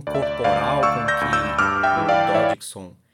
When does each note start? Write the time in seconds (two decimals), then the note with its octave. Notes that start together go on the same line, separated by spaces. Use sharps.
0.07 D2 D5
0.15 E5
0.22 D5
0.44 D2 D5 F5
0.83 D2 C#6 E6
1.08 G6 A#6
1.21 D2
1.33 E6 G6
1.59 G2 D6 F6
1.83 E5 G5
1.97 E3
2.09 D5 F5
2.34 E3 C#5 E5